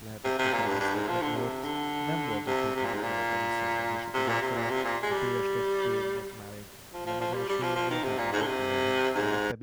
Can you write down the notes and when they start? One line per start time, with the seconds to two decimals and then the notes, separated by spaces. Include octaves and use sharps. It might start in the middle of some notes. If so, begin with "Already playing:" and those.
0.24 C3
0.39 C3
0.53 A#2
0.67 G2
0.80 G2
0.94 G#2
1.09 F3
1.22 D3
1.36 C3
1.64 D3
2.47 C3
2.76 C3
2.84 A#2
2.94 G#2
3.03 A#2
4.14 C3
4.28 A#2
4.42 C3
4.56 A#2
4.70 C3
4.84 A#2
5.03 G#3
5.12 G3
6.93 F3
7.06 F3
7.21 F3
7.34 G3
7.49 G3
7.63 F3
7.76 F3
7.91 D#3
8.03 C3
8.18 A#2
8.32 G#2
8.41 D3
8.46 C3
9.15 G#2